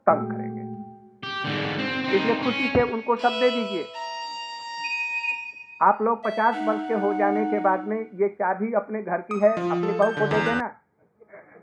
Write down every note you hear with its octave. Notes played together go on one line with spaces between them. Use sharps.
A#2 G#3 A3 F#4 G5
G4
G#2 D3
C4
C4 D#4
C#4
B4 E5
A#5
D#7
E5
D#4 F#5
D#6
F3
A4
G6
D3
E2
F#6